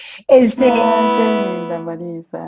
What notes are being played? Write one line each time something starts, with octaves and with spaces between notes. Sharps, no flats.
A3 B3 E4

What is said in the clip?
Este, Ay, qué linda, Marisa.